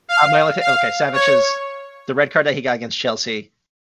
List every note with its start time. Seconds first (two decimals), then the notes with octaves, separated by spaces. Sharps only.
0.09 F5
0.61 F5
1.13 C#5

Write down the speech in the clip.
Uh, my only th- okay, Savage is the red card that he got against Chelsea.